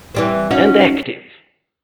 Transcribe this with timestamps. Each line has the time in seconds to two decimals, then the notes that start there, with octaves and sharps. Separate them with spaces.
0.15 E3 G3 C4
0.51 C#4 D#4 F#4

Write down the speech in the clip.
and active.